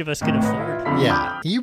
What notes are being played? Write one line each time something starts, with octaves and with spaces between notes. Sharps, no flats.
G#1 A2 D#3
B4 C#5 D#5 F#5
E4 F4
F2 D3 F5 B5 B6
G5 B5 D6 D#6 F6 G6